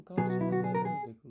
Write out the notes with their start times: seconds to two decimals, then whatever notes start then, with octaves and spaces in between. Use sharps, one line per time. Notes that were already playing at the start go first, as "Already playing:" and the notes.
0.18 B2 F#3 B3 G#4
0.30 F#4
0.41 E4
0.52 F#4
0.64 G#4
0.75 A#4
0.85 G#4